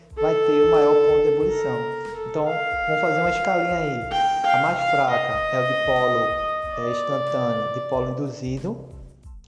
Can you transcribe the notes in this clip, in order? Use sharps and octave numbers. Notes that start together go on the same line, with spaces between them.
A4
A#4
A4
F5
G5
F5
F5
D#5
D5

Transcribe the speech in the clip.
vai ter o maior ponto de ebulição. Então, vamos fazer uma escalinha aí. A mais fraca é o dipolo é, instantâneo, dipolo induzido.